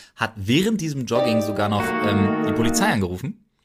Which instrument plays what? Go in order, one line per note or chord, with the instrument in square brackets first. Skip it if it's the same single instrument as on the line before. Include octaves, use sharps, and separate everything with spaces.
[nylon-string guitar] D#4 G4 D5
[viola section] D#3 A3 [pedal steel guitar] A#3 F#4